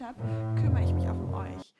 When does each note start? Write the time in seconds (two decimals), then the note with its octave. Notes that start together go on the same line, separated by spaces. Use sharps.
0.16 A2
0.65 F1
1.29 F#2